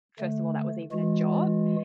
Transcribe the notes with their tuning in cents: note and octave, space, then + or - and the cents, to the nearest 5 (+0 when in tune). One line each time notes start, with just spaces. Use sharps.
D3 +0 A3 -20
E3 +0 G#3 +0 F#4 -40